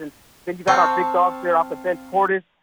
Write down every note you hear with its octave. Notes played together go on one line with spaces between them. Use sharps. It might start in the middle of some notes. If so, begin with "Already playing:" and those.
C4 F5 A5 C#6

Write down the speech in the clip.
And then you got our big dogs there off the bench, Portis,